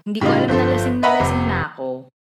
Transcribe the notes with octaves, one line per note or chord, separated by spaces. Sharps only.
A2 C#3 G3 D#4 F4
G1 F3 A4 C5
B4 D#5 E5 F#5 A#5 B5
F1 C3